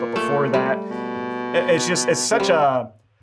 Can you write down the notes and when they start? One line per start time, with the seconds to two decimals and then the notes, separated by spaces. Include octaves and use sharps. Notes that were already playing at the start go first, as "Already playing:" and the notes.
Already playing: A#2
0.16 A3
0.54 G3
0.91 B2
2.31 C#3
2.39 C3 G3